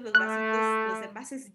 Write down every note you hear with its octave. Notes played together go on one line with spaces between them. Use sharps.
A3 F#6